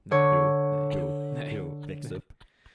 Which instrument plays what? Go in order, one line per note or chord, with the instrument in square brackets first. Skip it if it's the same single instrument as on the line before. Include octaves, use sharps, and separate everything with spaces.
[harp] D3 C#5